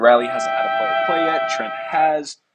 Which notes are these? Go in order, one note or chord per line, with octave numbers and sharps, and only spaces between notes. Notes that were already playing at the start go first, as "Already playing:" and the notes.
E5 G5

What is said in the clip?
Riley hasn't had a player play yet. Trent has.